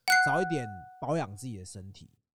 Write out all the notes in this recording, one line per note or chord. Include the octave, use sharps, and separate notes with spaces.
F#5 F#6 C7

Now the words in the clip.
早一点保养自己的身体，